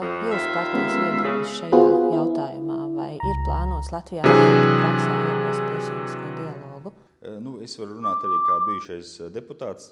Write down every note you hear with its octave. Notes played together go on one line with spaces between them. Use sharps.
F2
D#2 F4 E5
G#3 B3 C#4
C#3
B3 F4 F#4 G#4 B4 C5
E4
C#2 A#5
C3 E3 F#3 D4 G#4
D6